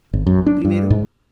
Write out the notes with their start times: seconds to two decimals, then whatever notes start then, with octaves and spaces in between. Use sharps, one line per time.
0.13 G#1
0.27 F#2
0.46 D4
0.65 G2
0.90 G#2